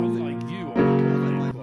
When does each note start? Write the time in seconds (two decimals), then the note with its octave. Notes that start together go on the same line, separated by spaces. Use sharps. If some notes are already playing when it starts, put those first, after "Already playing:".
Already playing: A#2 F3 A#3 F4
0.76 C#3 F#3 A#3